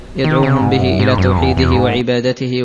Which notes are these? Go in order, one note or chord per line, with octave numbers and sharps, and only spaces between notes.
D#3
C#3
G#2
F#2
G#2
F#2
E2
E2
G#2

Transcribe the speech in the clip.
يدعوهم به إلى توحيده وعبادته